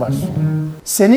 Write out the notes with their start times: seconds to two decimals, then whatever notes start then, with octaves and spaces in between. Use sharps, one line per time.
0.08 C#3
0.15 G#3
0.22 F#3
0.29 G2
0.37 D#3